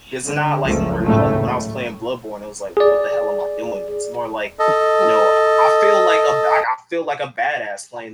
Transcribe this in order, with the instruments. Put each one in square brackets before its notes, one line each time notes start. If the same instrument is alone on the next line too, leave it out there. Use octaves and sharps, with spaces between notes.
[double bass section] D3
F#1 C#2 F3 A3
F#1 D#2 A2 C#3 A3
[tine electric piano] G#4 D5
[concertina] A4 D#5